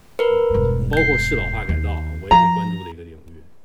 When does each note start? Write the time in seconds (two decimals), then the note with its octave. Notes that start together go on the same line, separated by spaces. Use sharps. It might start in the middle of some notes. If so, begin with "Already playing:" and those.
0.19 A#4 B4
0.50 E1 G2
0.93 G6 C7
1.69 D#2
2.31 F3 A#5